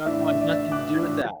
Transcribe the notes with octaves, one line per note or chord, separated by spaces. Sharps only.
A2 E3 D4 E5
E5
D5
E5
D6 F#6
A2 E3 D4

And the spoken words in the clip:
I want nothing to do with that.